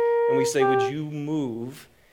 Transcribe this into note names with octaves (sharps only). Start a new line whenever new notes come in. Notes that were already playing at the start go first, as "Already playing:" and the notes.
Already playing: A#4
G4